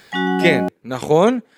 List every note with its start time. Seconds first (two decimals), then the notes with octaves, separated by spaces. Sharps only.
0.12 F#3 C#4 F#4 G#5
0.27 F#5
0.41 D#5